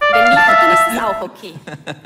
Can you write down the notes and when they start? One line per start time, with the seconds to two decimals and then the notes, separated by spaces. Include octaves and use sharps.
0.01 D5
0.13 F5
0.25 F5
0.36 A5
0.48 E5